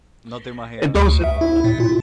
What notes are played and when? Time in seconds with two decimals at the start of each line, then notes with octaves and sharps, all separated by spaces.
0.95 D2
1.24 E5
1.41 E4
1.64 A#2
1.80 F4